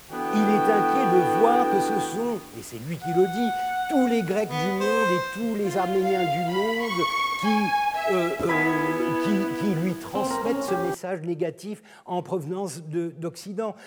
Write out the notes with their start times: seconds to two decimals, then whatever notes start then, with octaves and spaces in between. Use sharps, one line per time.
0.11 D3 E3 B3 D4 F#4 G5
3.03 F#5
4.48 B3
4.80 C5
5.63 F4
6.03 F5
6.49 B5
6.82 C#6
7.43 G#5
7.94 E5
8.49 B3 E4 G#5 B5
10.15 C4
10.31 A#4
10.45 C#4
10.68 G4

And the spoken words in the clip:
il est inquiet de voir que ce sont, et c'est lui qui le dit, tous les Grecs du monde et tous les Arméniens du monde qui, euh, euh, qui, lui transmettent ce message négatif en provenance d'Occident.